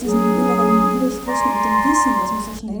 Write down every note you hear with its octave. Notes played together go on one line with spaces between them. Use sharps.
F#3 C#4 G#4
D5 G#5 A#5 C6